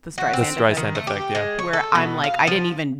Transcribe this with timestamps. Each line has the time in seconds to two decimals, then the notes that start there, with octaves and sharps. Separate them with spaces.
0.18 F#4
0.33 C4
0.77 D#3
0.95 A3
1.07 G4
1.35 G#3
1.59 C#5
1.73 A4
1.95 B2
2.24 F5
2.47 F3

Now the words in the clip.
the Streisand, the effect, Streisand effect. Yeah. where I'm like, I didn't even